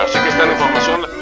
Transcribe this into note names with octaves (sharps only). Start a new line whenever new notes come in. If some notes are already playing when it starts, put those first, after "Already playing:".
B3 G5
D4
B3
D4
B3